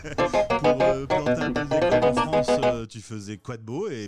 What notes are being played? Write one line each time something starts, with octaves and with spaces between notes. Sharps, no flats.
D3 F3
F3 G#3
F#3 A#3
G#3 B3
F3 G#3
D#3 F#3
B2
D3
D3
D#3
F3
B2 D#3
G#3 B3
A#3 D4
G#3 B3
G#3 B3
G#3 B3